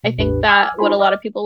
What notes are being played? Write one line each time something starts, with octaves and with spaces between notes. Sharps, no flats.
B2
A1 E2 A2 D4 G4 B4
G#5 D6 E6 F6 G#6
D#4 F4 C5 G#5 B5 C6
D5 D#5 D6 F6